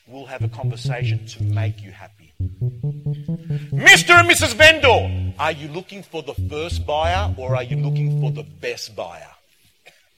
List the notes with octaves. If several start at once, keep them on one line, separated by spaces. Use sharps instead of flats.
A2
B2
C#3
B2
A2
G#2
F#2
B2
D3
D3
E3
D3
C#3
E3
G#2
F#2
F#2
F#2
F#2
E2
E2
E2
F#2
B2
D3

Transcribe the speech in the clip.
we'll have a conversation to make you happy. Mr. and Mrs. Vendor, are you looking for the first buyer or are you looking for the best buyer?